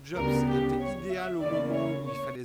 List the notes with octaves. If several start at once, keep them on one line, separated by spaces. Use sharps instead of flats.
D2 C#3 G3 B3 A#4
G4
C#5
E5
E2 C#3 E3 A#3 C#4 D5
C#5
C#5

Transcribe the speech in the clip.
Jobs était idéal au moment où il fallait